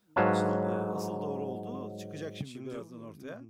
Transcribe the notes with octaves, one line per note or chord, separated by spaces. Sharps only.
G#2 F#3 B4 C#5 F5 A5